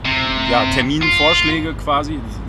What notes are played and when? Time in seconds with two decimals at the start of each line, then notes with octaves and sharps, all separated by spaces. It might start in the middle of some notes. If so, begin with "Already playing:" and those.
0.05 C3
1.03 F4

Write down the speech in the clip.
ja, Terminvorschläge quasi.